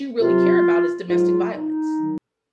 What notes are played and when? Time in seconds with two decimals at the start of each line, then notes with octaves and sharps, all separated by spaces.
0.21 C3 F#3 F4
1.08 G#2 F#3 F4
1.52 D#4
1.97 D#3 F#3